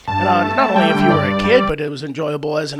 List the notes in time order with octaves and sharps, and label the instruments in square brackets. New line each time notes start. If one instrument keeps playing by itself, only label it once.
[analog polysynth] G2 A5
G2
A3
A3
G3 G5
D3 G5
G2 D5
G2
G3